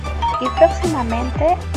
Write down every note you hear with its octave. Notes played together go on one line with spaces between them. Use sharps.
A#5
D#6
C#6
G5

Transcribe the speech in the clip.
y próximamente